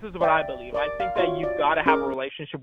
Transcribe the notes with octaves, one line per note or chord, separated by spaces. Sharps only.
D5 E5 G5
A#4 D5 D6
F5
F4 F#4 C#5 E5 F5 C6
D5
C#4 G#4 A#4 D6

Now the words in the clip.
is what I believe. I think that you've got to have a relationship